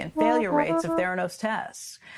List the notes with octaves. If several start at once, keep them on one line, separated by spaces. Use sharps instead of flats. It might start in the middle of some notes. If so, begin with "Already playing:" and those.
D#4
D4
E4
E4